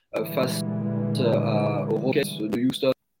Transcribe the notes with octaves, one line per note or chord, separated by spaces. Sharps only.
A#2 D3 E3 G3 G#3